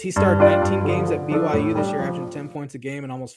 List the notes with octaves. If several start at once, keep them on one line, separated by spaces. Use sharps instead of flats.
G2
G3 D4 F4 D5
G2
D3 F3
D3
F3 D4 A4
A2
G3 D4
F3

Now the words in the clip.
He started 19 games at BYU this year, averaging 10 points a game and almost